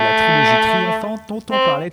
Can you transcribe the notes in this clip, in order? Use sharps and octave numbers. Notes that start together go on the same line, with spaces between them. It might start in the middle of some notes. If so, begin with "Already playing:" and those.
Already playing: A3
C4